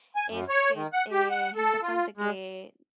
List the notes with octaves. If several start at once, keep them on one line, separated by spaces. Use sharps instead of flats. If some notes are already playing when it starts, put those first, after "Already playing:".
G#5
F#2
C#5
D#3
F#5
G4
F#5
A4
F4
G#3